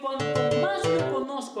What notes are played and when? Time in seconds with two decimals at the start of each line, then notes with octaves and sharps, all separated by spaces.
0.20 D3
0.35 D3
0.51 D3
0.84 E3
0.99 C3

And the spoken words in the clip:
cuanto más yo conozco